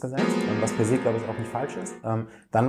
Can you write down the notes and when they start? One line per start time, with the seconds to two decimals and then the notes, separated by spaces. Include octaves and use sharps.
0.17 F3 F#3 G#3 A#3 B3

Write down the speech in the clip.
gesetzt, ähm, was per se, glaube ich, auch nicht falsch ist. Ähm, dann